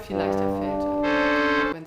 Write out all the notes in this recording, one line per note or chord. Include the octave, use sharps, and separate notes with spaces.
G2
D4
C#4 A4 C5